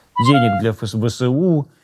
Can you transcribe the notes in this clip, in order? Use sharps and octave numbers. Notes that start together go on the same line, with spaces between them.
B5
C6
F5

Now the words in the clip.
денег для ФСБСУ,